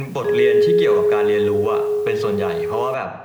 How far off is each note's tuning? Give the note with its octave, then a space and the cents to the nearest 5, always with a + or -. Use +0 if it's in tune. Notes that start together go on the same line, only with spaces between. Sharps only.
G#4 +10